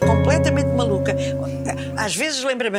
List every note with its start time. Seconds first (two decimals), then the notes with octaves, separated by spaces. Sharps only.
0.02 F2 C#3 C#5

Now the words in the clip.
completamente maluca. Às vezes lembra-me